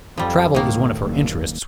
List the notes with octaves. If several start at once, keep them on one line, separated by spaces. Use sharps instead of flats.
F2 F3 G3
D2 A2 D#3 A#3
F#1 D#2